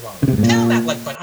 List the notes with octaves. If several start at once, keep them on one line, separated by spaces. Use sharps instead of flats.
C#3
C3
G2
G#2
A#2